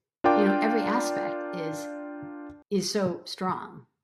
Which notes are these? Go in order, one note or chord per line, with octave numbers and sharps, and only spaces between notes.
D4 F4 A#4 D5 G5 D6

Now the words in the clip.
You know, every aspect is is so strong.